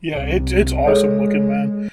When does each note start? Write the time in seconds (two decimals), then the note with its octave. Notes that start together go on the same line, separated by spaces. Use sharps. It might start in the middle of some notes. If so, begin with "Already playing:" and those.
0.15 C2
0.86 G#3 G#4 A4 C#5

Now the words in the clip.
Yeah, it's it's awesome looking, man.